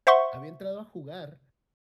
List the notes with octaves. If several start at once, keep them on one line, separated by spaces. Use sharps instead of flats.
C5 E5 F#5 C6 C#6